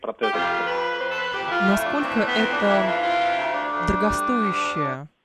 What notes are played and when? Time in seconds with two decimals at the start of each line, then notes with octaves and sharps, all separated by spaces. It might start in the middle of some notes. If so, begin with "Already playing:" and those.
0.22 G4
0.33 F2 F4
0.66 F2 B4
1.01 F2 C5
1.10 A4
1.18 B4
1.34 F2 G4
1.47 E4
1.52 F4
1.68 A3 E4
1.85 D4
2.02 E3 C4
2.28 B3
2.36 F2 C4
2.53 D4
2.70 E3 E4
2.87 F4
3.03 C3 F4
3.21 F4
3.38 D2 E4
3.55 D4
3.71 D2
4.06 G3
4.39 D2